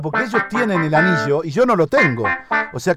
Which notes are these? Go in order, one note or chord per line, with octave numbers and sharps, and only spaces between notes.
A3 D4
G3 C4
D3 G3
G3 C4
A3 D4
C4 F4
C4 F4
A3 D4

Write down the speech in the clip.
porque ellos tienen el anillo y yo no lo tengo. O sea